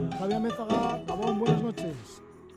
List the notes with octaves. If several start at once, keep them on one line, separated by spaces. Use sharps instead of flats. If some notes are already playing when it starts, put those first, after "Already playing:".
Already playing: E2 C3 F#3
G5
F#5
D5
A2 G3 B3 D4 E4
F#4
E4
F#4
F#4
G4
E2 D3 F#3 F#4
E4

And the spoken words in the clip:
Javier Mézaga, Gabón, buenas noches.